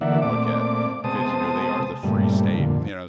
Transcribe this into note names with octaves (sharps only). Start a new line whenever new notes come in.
D3 E3 A#3 D5 E5 F#5
A#2 A3 C4 D5 D6
C3 G#3 B3 C5 A5 D#6
G2 A#2 C#3 G3 A3
F2 A#2 D3